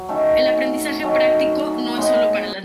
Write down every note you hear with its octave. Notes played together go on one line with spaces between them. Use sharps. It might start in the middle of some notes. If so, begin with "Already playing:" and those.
Already playing: F#3
D#3 A3 C#4
D#3 F#3 A3 C#4
A2 G#3 B3